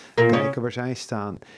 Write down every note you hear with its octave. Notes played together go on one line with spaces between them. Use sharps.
A#2 A#3
C#3 C#4